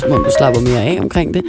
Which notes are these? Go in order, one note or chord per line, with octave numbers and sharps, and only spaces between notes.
C5
C#6
C#5
D#5
D#5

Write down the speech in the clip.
som om du slapper mere af omkring det.